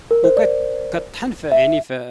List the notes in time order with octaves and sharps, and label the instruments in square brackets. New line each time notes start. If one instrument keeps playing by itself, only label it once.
[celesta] A#4
C5
D5
E5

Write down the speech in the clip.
وكتطحن في يعني في,